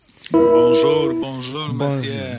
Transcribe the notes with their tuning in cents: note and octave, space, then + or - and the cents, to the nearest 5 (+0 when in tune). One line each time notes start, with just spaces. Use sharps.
E4 +0 A#4 +40